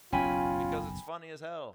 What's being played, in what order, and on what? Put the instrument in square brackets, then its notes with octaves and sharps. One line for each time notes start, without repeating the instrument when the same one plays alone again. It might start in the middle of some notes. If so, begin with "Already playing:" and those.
[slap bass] F#1 B1 E2 [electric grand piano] C#4 [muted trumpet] F4 [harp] G5 G#5 B5